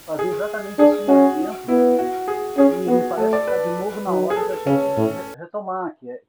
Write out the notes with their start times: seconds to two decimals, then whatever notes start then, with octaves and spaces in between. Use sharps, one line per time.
0.19 G#4
0.79 D4 G#4
1.08 C#4 F#4
1.68 B3 E4
1.99 F#4
2.28 G#4
2.58 C#4 G#4
2.88 B3 F#4
3.17 A3 A4
3.33 D5
3.47 B4
4.08 F#3
4.30 G#4
4.36 A4
4.66 C#3 C#4
4.97 A2